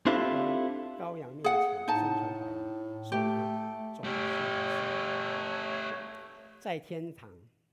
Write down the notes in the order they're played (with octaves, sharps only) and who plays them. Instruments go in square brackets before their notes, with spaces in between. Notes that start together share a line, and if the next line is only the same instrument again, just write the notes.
[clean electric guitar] C4 D4 E4 F4 G4 A4
[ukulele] G#4 F#5
[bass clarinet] A2 [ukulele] D#4 A5
[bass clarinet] A3 [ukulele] G4
[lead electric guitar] A3 G4 [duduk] C#5